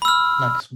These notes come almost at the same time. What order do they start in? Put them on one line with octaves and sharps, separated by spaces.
B5 E6 F6